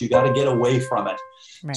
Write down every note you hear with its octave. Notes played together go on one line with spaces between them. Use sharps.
C5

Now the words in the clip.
You got to get away from it. Right.